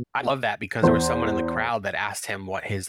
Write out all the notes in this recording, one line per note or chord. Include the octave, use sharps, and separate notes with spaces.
E2 C5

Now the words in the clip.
I love that because there was someone in the crowd that asked him what his